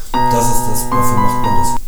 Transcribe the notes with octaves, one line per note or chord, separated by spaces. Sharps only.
B2 A#5
B2 C6
B5
A#5